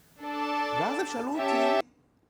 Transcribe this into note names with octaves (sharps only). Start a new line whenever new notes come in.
D4 A4 D5 A5
C#4 G4 C#5 E5 A5